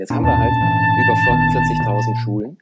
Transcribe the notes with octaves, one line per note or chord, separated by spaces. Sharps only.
A#2 C#4 D4
D#2 G#2 B2 A5
G#2 E3
G#1 D#3 B3
A#2